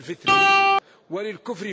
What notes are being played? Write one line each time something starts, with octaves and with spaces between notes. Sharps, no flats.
G4